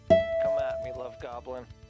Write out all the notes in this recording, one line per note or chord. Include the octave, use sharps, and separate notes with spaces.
E5